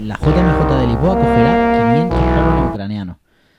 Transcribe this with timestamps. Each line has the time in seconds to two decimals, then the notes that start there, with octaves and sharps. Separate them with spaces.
0.23 C2 D#3
1.08 A#3
2.11 B1 E3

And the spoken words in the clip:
la JMJ de Lisboa acogerá 500 jóvenes ucranianos.